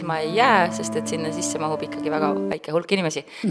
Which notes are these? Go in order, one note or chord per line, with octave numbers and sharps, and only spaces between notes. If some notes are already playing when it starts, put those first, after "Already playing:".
Already playing: D#3
A3
A2
A2
A2
D4
D4
D4
D4
D4
G3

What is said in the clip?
ilma ei jää, sest et sinna sisse mahub ikkagi väga väike hulk inimesi mm.